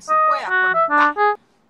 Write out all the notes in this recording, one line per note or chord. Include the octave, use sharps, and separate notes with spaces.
D#5
F#4
E5
D4
G#4